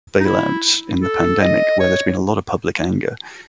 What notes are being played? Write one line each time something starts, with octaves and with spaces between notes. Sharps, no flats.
D#4
E4
A4
D#5
C#5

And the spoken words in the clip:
bailouts in the pandemic, where there's been a lot of public anger,